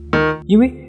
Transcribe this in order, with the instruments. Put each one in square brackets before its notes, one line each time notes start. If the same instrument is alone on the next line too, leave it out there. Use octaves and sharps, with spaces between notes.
[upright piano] D#3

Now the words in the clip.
因为